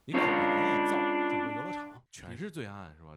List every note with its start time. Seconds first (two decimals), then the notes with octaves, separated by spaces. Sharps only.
0.14 C#4 D4 F4 C#5